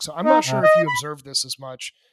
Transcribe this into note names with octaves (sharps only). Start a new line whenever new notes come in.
D#4
C3
D#5
B5